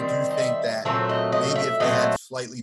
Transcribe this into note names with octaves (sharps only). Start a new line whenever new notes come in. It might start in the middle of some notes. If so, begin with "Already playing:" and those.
Already playing: D#3 G3 C4
D#5
E5
A#2 F#3 A3 C4 E5
D#5
D#5
E5
A#2 F#3 A3 C4 D#5